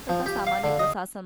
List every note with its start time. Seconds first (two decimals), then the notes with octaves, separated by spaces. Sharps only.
0.09 F3
0.26 G4
0.47 F5
0.64 D3
0.79 D#5